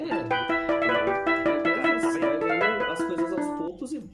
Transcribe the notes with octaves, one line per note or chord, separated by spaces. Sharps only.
E4 A5
B4 G5
E4 E5
E4 D5
E5
B4
D5
G4
E4 E5
E4 D5
E4 E5
E4 E5
E4
E4 D5
A4
F5
B4 E5
B4
E4
E4
D4